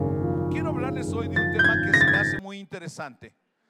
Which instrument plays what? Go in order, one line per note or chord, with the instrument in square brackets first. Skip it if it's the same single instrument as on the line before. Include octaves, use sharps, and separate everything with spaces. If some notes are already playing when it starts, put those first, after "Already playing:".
Already playing: [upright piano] G#1 F#2 C#3
F3
G#1
C#3
F#2
[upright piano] F3 [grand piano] A6
[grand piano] G6
[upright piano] G#1 [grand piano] G#6
[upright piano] C#3 [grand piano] A#6
[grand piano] A6
G#6
A6